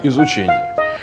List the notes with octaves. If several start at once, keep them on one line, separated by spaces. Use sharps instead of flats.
F#5
F5
D#5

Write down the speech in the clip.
изучения.